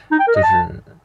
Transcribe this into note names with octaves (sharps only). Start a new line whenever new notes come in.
D#4
G5
A#4
D#5
A5